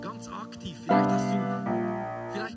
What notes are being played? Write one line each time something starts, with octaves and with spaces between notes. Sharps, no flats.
C3 G3 B3 D4 F5
A#1